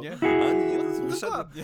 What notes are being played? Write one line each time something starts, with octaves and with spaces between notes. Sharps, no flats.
E4 F#4 G#4